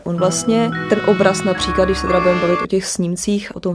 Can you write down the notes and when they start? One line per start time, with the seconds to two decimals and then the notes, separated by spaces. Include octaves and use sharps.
0.18 G#2 B2 E3 E6
0.72 F#4 F#6 A#6
1.55 C#2 D4 F#5 A#5 C#6 G#6
2.07 D4 E4 F#4 A4 D6 C7